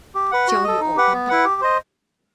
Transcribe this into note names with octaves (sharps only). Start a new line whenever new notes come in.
G4
B4 F#5
F#4
A4 D#5
D#4
G4 B4 F#5
B3
E4 B4 F#5
G4
C5 D#5